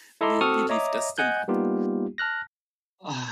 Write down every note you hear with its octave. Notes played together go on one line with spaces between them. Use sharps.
E4 A4 D#5 A#5 C6 D6
C4 F#4 A4 C#6 D#6 F6
C#5 D#5 E5 A#5 D6 D#6
D#5 F#5 G#5 F#6 G6
G3 A#3 B3 D#4 F4 G4
A5 F6 F#6 A#6